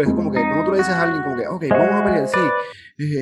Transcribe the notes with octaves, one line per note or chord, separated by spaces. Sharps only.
F2 G#3
D#4
F#4
G#3 F#4 C5 D#5 E5
B4 D5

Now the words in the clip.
Es como que, como tú le dices a alguien, como que, ok, vamos a pelear, sí.